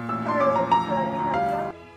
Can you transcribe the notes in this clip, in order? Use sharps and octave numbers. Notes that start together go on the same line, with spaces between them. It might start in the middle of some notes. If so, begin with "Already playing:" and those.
Already playing: A#2
A1 E6
A1 C6
A1 D6
F3 A#5
F3 A#5
D2
F3
D2
G3 F5